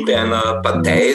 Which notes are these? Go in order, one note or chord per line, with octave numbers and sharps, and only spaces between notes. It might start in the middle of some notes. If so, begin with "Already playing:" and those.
Already playing: A3
F#2
F#2
E3 B3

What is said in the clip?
bei einer Partei